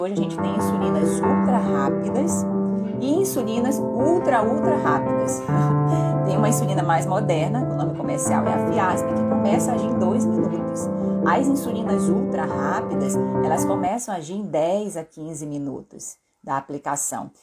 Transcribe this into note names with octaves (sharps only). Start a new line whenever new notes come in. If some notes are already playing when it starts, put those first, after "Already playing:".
E3
G2
G2
G3
E3
G2
G2
G3
E3
G2
G2
G3
A3
C3
C3
C4
A3
C3
C3
C4
A3
C3
C3
C4
C4
D3
D3
E4
C4
D3
D3
E4
C4
D3
D3
E4
E3
C4
A2
A3
E3
C4
A2
A3
E3
C4
A2
A3
E3
C4
G2
G3
E3
C4
G2
G3
E3
C4
G2
G3
G3
C3
C3
D4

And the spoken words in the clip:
Hoje a gente tem insulinas ultra rápidas e insulinas ultra, ultra rápidas. tem uma insulina mais moderna, que o nome comercial é a Fiasp, que começa a agir em 2 minutos. As insulinas ultra rápidas, elas começam a agir em 10 a 15 minutos da aplicação.